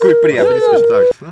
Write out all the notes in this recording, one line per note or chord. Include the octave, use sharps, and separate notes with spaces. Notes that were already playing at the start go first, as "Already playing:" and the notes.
Already playing: A#4
B4
B4
A#4
B4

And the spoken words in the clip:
Kuj prijem. Bliski štajerski, ne?